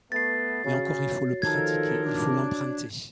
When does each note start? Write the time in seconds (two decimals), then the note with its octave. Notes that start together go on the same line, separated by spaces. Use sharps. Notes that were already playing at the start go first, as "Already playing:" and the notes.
0.12 A3 B3 A6 C7
0.64 C#3 F#4 C#5
1.42 D#3 F3 A4 A#4 G#6
2.04 D4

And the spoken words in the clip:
Mais encore, il faut le pratiquer, il faut l'emprunter,